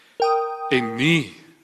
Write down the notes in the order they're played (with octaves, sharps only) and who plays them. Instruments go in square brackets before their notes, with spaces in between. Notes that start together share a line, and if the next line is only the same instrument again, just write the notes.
[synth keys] A#4 G5 D#6